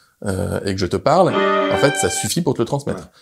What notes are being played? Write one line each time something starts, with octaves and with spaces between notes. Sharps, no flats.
G3 D4 D#5
G5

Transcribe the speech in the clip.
euh, et que je te parle, en fait, ça suffit pour te le transmettre.